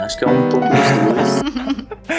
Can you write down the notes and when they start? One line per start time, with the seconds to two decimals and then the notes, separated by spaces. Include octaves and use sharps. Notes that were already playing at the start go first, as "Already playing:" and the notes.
Already playing: E5
0.26 D#3 G3 B3
0.62 F#5
0.71 C#3 F#3 A3 F5
1.16 C#3 F#3 A3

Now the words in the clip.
Acho que é um pouco dos dois.